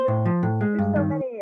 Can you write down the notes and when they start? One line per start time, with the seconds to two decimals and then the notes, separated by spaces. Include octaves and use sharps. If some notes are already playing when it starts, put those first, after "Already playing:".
Already playing: C5
0.08 A2
0.26 F3
0.43 A2
0.61 G#3
0.78 G2
0.96 D#3